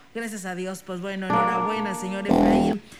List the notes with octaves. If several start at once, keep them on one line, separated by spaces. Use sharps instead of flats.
A#3 D4
E1